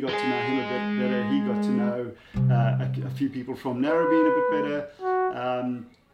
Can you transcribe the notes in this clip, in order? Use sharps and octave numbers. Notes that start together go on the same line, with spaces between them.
G#3 G#4
C3 G3
B4
F#4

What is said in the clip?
got to know him a bit better. He got to know uh, a, a few people from Narrabeen a bit better. Um,